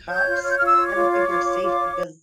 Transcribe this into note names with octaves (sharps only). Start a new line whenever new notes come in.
C#5 G6
F4
C#5 F6
G6
F4 F6
E6
C#5
D6
F4
C#5
F4
C#5
F4
C#5